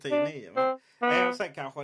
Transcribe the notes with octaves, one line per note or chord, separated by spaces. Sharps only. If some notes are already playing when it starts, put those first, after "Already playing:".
D4
C4
B3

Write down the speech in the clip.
10.9. Men... Eh, sen kanske